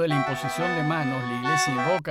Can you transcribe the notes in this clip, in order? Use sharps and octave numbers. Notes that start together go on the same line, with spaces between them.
F#4 E5 G5
F#5 A5
B3
E5 G5
B3
F#5 A5
B3
B3
F#4
F#4 F#5 A5
B3
E5 G5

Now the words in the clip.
de la imposición de manos, la Iglesia invoca